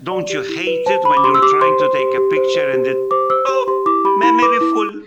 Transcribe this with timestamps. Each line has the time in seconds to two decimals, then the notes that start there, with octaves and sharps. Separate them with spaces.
0.12 D5
0.30 G4
0.49 E4
0.67 B4
0.86 C5 A5
1.05 C5 B5
1.17 D6
1.24 G4 C6
1.35 E6
1.42 G4 D6
1.61 C5 C6
1.80 C5
1.99 G4
2.18 G4
2.37 C5
2.55 C5
2.73 G4
2.93 G4
3.11 C5 D6
3.30 C5 E6
3.49 G4
3.67 G4 C6
3.86 E4 D6
4.05 G4 B5
4.23 E4 B5
4.42 B4 D6
4.61 E4